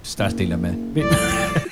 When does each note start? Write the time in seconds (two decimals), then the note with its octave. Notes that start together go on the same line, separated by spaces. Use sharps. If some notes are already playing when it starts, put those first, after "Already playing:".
0.18 F#1
1.01 F#1 C2 F2 A2 D5